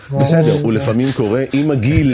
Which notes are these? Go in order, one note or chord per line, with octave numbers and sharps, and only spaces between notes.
C#3
E3
D#3
D3
C#3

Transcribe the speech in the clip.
בסדר, הוא לפעמים קורה עם הגיל.